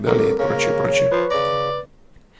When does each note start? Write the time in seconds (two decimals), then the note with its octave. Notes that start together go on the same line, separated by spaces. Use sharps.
0.07 C2 A2 D3 A#4
0.39 G#2 C#3 A#3 C#5
1.12 F3 B4
1.30 C#3 D5 A#5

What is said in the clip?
далее и прочее, прочее.